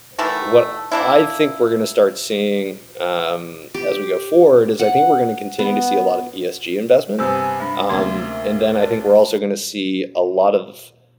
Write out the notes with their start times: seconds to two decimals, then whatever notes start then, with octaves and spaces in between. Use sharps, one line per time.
0.19 D#3 E3 F#3 A3
0.92 A#3 D4 E4
3.74 G4
4.79 F#5
5.59 B3
7.19 G2 C3 B3 C5 G#5 E6
7.60 G#3 D4 B5
7.90 D2 C3 A#3 C#4 C5 E5 C6
8.80 A#4 C#5 A5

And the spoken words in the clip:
what I think we're going to start seeing um, as we go forward is I think we're going to continue to see a lot of ESG investment. Um, and then I think we're also going to see a lot of